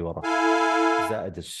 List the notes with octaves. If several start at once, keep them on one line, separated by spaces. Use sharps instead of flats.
E4 A4 F5 G#5